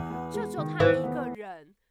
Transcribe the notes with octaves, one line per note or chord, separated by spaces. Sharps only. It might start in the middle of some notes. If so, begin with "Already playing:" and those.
Already playing: E2
B3
G#3
D#3
E2 E3
B3